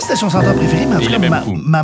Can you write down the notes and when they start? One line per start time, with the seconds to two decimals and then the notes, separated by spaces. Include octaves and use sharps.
0.02 A#5
0.36 C#2 C3 B3 A6